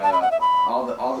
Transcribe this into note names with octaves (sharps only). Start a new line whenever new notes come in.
A5
B5
F#5
E5
B5